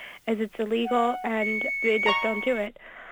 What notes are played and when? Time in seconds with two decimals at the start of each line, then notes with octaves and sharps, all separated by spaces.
0.85 F#5
1.40 C#7
2.06 A#5 C#6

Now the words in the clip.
as it's illegal and they just don't do it.